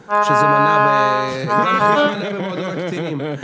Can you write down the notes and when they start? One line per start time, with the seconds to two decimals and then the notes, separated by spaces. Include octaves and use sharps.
0.10 G#3
0.25 G#3
1.48 G#3
1.64 A3
1.79 G#3
1.95 D4